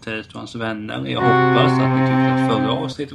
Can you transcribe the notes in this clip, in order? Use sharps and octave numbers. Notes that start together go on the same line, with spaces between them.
C3 F#4
C4